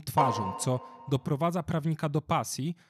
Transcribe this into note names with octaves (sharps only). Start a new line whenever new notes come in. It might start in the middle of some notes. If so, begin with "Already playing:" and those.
B3 C5 A#5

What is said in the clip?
twarzą, co doprowadza prawnika do pasji,